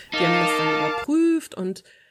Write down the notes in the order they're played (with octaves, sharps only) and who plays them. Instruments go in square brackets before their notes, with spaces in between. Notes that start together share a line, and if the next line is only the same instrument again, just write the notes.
[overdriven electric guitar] D#4 [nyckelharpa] A#4 D6 [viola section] F5 A5